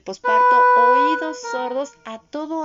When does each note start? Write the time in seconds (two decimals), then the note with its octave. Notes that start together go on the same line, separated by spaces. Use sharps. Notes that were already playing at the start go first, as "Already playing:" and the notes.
0.24 B4
1.44 A#4